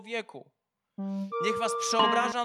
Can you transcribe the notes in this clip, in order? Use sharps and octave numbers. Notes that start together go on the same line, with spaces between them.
G3
A#4 D6
G#3 A#3 C6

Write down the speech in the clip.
wieku. Niech was przeobraża